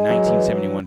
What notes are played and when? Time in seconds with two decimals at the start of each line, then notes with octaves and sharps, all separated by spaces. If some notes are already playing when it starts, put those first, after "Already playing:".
Already playing: G#3
0.10 F#3
0.26 E3